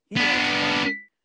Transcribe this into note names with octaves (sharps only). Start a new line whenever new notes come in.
B3 D4